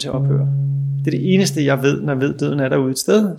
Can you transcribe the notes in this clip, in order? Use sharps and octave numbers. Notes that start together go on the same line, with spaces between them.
C#3
B2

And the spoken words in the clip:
til at ophøre. Det er det eneste, jeg ved, når jeg ved, døden er derude et sted.